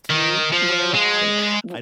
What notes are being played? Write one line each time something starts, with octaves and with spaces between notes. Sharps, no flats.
D#3
F3
G#3